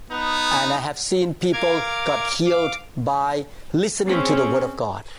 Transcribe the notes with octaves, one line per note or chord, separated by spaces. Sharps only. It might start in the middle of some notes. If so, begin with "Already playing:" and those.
B3 D#4
A#4 F5 D6 F6 G#6
F5 D6
C4 C#4 G#4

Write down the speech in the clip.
And I have seen people got healed by listening to the Word of God.